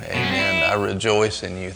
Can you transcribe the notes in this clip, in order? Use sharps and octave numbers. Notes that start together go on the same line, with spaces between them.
B2
C#4
C4
E4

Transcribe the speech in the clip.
Amen. I rejoice in you.